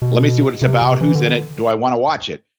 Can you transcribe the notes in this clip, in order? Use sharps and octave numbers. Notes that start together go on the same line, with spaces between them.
B2
C3
C3
E3
D3